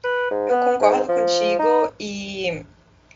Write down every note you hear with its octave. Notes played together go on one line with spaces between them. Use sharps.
B4
G#2
B3
G#2
F3
D#4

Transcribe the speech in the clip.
Eu concordo contigo e